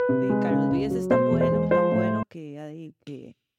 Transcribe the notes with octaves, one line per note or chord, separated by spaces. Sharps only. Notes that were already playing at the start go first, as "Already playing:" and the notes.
Already playing: B4
C3
G#3
C#3
C#2
F#3
B2 C5
E2
C5
G#3
F3 C5
A2